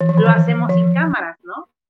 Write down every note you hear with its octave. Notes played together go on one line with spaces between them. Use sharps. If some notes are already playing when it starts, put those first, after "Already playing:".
E3
F3
D#3
E3
F3